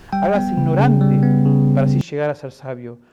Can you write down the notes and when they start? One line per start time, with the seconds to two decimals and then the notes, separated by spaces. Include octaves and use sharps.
0.13 G3 G5
0.35 B3
0.58 C#3
0.79 C#3
1.01 G3
1.22 B3
1.45 C#3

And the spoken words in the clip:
hágase ignorante para así llegar a ser sabio.